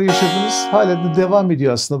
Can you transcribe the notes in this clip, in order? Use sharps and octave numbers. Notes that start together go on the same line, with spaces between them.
A#3 C#4 F#4